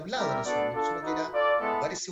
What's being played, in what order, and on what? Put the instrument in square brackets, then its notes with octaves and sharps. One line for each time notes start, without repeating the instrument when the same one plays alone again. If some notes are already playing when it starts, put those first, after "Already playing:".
[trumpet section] G3 C4 E4 G4 A#4
B3 D4 F#4 A4 D5
D4 F4 A4
D#4 F#4 B4
F4 A4 D5
G#3 B3 E4 A4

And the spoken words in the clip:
hablado en ese momento, sino que era jugar ese